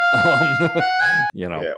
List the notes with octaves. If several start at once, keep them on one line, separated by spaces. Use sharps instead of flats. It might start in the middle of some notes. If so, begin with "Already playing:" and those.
Already playing: F5
F#5
G#5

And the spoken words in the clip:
Um, you know, Yeah.